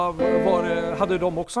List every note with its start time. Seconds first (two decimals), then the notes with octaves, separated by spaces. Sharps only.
0.19 A3 C4